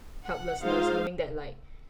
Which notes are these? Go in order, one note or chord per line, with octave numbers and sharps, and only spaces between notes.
F#5
G#3 D#4 F4 C5 F5